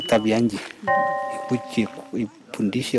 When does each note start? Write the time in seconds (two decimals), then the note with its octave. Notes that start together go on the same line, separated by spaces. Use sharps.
0.01 F#7
0.87 C#5 D5 G5 C6 A#6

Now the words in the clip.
tabia nchi ikuje ifundishe